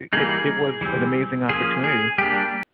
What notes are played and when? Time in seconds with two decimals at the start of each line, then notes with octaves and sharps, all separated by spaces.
0.13 E3 G3 A#3 D#4 G#4
0.81 E3 G3 C4
1.49 F3 A#3 C#4 G#4
1.84 G#4
2.18 G3 A#3 D4 G4